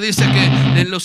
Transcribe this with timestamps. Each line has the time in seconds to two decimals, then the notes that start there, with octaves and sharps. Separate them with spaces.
0.18 C#2 C3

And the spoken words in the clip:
dice que en los